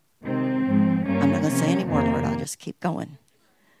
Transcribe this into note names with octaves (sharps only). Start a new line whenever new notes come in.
C3 D#3 G#3 C4
G#2 F3 G#3
G2 G3 A#3 C#4
C3 F3 A#3 C#4
F2 C3 D#3 A#3